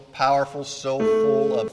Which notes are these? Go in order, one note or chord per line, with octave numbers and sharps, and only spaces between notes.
A3